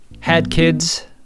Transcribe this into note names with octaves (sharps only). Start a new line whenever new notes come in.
A1
G#2 F#3 B3
G#1
E3 B3 D#4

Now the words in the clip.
had kids